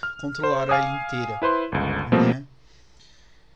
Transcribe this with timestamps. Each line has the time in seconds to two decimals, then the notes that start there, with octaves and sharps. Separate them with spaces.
0.03 F6
0.43 C5
0.69 F5 G#5 D6 D#6
1.42 E4 B4 C5 C6
1.72 G1 C#2
2.12 B2 F3 G3 A3 A#3 C4